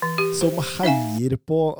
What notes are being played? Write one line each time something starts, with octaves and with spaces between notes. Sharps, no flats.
E3
G4
C5
D#4 E5 F5 G#5